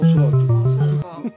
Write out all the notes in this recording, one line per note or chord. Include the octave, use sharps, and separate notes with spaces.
E3
D3
C3
A#2
C3
D3